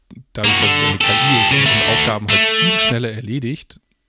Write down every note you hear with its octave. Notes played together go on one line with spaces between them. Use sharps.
A#3 F#4
D3 A4
G4 A4
C#3
A3 F#4
A3